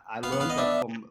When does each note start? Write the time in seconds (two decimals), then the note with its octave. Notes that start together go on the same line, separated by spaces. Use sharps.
0.23 B3 F5
0.32 F#5
0.40 B3 F5
0.50 D#5
0.58 D4 E5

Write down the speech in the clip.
I, learned that from